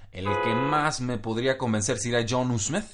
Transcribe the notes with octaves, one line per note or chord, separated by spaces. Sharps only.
A2 F3 G#4 B4